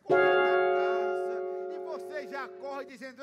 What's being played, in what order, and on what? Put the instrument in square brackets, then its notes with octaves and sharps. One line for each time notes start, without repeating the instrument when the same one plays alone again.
[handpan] F#4 G#4 C#5 F5